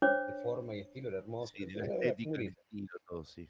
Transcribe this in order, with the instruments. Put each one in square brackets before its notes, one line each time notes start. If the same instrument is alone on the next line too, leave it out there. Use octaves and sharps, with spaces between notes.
[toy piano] D4 C5 C#5 D6